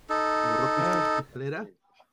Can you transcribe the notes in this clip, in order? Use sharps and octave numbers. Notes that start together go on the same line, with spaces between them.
D#4 A4